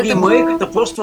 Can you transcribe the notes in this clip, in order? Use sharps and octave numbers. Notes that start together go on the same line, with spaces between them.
E3
G#3
E4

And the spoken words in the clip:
ремейк, это... это просто